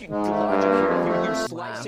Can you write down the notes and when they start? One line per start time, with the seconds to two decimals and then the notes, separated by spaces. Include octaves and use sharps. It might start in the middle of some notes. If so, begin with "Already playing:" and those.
0.10 G#2 G#3
0.30 A3
0.49 G2 A3
0.69 A#3
0.88 F2 G#3
1.07 A3